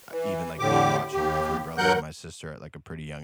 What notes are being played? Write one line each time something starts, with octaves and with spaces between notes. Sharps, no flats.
E3
A2 D3 G4 D6
D#2 G4
G2 F#3 A#4 F#5 F#6 G6